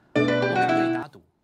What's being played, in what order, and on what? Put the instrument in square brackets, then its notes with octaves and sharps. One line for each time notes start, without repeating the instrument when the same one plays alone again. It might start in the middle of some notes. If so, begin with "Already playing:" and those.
[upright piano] B2 A3 D4 [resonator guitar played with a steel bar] D5
[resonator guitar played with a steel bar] B4
G4
F#4
E4